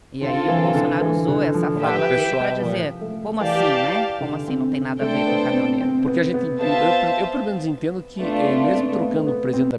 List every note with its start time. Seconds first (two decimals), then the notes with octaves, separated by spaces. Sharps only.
0.21 D3 C4 F4 A4
0.48 E3
0.75 D3
1.01 E3
1.28 D3
1.54 F3
1.81 G4 B4 E5 G5
2.61 F3
3.01 A3
3.40 E3 G4 D5 F5 A5
4.20 D3
4.48 C4
5.00 A3 D4 A4 C5 G5
5.27 B3
5.54 C4
5.81 C4
6.07 B3
6.34 B3
6.60 B3 F4 C5 E5 A5
8.20 A3 B3 D4 F4
8.47 C4
8.74 B3
8.91 A3
9.00 B3
9.27 B3
9.53 C4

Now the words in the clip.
E aí o Bolsonaro usou essa fala dele para pessoal, dizer, é. como assim, né? Como assim não tem nada a ver com caminhoneiro? Porque a gente, eu, eu pelo menos entendo que é, mesmo trocando o presidente da